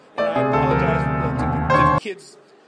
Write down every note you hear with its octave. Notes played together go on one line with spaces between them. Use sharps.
A3 D5
C3 G#4
D2 A4
F3 A#4
A3
C3
E1
D#2
E1
C5
D3 C#5